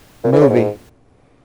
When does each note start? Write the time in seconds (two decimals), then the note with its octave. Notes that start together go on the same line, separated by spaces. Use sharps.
0.24 A#2
0.33 E3
0.41 C#3
0.50 G#2